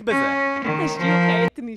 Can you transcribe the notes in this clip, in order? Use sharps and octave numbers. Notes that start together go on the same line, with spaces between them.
C#4
D#3
F3 A#4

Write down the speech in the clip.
בזה? השיוך האתני